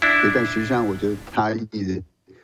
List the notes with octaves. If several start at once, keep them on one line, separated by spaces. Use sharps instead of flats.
D4 E4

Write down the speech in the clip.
所以但实际上我觉得他一直